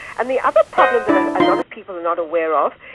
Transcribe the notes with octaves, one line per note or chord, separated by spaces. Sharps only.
C5 D#5 F#5
D4 E4 D5
D#4 F4 C6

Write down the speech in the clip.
And the other problem that a, a lot of people are not aware of